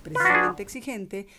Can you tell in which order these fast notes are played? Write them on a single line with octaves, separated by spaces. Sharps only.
B4 F4 F#4 D4 G#4